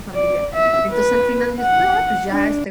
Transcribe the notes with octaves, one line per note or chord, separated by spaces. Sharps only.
D5
E5
B4
F#5
D4